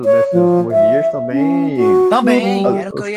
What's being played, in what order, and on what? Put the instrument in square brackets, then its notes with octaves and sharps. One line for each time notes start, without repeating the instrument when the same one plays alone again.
[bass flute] C#5
F3
E5
C#4
F#4
B3
G3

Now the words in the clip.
Nesses últimos dias também. Também, era o que eu ia.